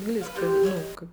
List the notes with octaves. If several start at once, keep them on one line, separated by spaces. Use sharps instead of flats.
B4 C#5 F5
G3 G#3 G4
B4 C#5 D#5 E5
D#5